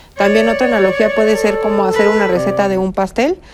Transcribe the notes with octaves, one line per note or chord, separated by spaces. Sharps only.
C#5 D5
A4
B4
C3 D5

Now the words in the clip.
también otra analogía puede ser como hacer una receta de un pastel.